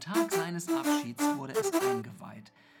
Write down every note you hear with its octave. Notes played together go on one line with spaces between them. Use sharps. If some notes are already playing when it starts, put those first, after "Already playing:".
E4
G4
E4
D4
D4
A4
G4
E4
G4